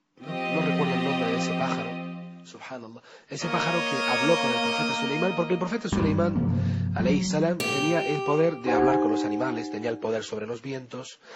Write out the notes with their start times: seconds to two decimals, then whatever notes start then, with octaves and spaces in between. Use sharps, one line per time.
0.21 F3 C4 G4 D#5
3.41 A#3 C#5 D#5
5.92 G2 G3
6.36 G2 C3 F3 A#3
6.99 F#3
7.60 G4
8.66 D#4 G4 C5 F#5 G#5 G#6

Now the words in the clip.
no, recuerdo el nombre de ese pájaro, subhanallah, ese pájaro que habló con el profeta Suleimán, porque el profeta Suleimán, alayhi salam, tenía el poder de hablar con los animales, tenía el poder sobre los vientos,